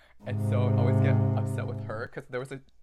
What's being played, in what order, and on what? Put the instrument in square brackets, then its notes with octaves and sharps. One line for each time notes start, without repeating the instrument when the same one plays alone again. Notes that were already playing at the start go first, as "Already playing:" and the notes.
[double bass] G#2 C3